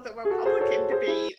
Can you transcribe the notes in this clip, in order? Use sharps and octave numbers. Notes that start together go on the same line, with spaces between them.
G#4
F#4 A4
G#4 C5
A4 C#5
G#4 C5
E4 G#4